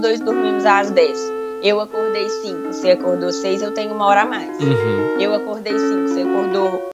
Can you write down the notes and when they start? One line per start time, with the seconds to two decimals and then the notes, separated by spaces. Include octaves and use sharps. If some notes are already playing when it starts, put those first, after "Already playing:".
Already playing: D#4
0.21 C4
0.31 C#4 F#4
0.84 C4 A4
1.93 A4
2.47 C#4 A4
2.65 D#4
2.83 C4
3.00 C#4 A4
4.08 C4
4.22 D#4
4.35 F4
4.49 F#4
4.62 A4 A#4
4.80 F#4
4.98 D#4
5.16 C4
5.70 C#4 A4
5.83 C#4
5.98 C#4
6.11 F4
6.24 F4 F#4
6.38 F4
6.51 F4
6.65 C#5